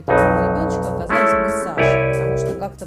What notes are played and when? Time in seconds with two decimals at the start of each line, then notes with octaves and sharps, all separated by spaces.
0.08 B1 F2 F#3 D#4
1.09 G#3 A3 C#4 E4
1.77 C2 E4 G4 C#5 D5 G#5